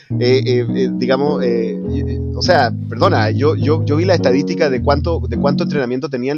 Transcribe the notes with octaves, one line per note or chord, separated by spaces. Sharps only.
A#2 A#3 D#4
F#3 B3 D#4
F#3 C#4 E4 G#4 B4
E2 B2 A#3 C#4 G#4
G#2 D#3 G#3 B3
G#2 E3 G#3 C#4 E4
G#2 D#3 A#3 E4 B4
F#3 C#4 F#4 A#4
E2 B2 A#3
C#3 F#3 A#3 E4